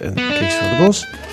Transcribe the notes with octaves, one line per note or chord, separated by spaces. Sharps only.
B3
D4
E4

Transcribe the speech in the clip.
en Kees van der Bos.